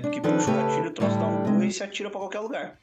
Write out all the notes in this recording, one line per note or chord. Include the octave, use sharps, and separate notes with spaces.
D4
D#3 F3 D4 A4 B4 F#5
C#3 A3 G4 A4 B4 C#5
A2 D3 G3 G4
C3 G#3